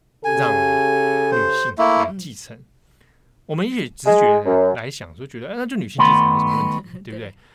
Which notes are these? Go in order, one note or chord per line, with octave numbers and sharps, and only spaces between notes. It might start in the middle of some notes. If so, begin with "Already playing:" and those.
C#3 G4 A4 G#5
C5
A3 A#3 E4
G#3
F#2
D#3 A3 B3 B5 C6